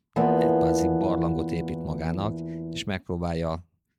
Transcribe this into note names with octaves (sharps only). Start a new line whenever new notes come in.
E2 E3 F3 A#3 B3